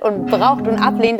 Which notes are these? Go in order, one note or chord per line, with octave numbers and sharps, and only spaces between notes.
C#3 B3
G#3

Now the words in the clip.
und braucht und ablehnt,